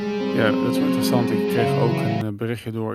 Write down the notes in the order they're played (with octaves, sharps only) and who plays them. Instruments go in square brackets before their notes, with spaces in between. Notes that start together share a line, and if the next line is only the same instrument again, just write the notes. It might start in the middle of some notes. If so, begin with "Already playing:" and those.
Already playing: [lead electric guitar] G3 [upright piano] G#3
[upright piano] C4
[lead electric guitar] F#3 [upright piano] C4
[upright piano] C4
G#3
G#3
[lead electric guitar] G3
[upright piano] C#3 [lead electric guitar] F#3
[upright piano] E3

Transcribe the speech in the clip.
Ja, dat is wel interessant. Ik kreeg ook een eh, berichtje door.